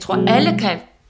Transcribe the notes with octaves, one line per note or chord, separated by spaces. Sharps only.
B2 F#3 G#3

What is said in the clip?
tror, alle kan